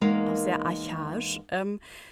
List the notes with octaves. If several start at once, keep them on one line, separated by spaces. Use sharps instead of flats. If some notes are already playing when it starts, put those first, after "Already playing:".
E2 G#3 A#3 D#4 A#4 F5